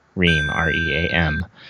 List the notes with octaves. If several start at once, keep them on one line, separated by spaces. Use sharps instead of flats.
G6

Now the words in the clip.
ream r e a m,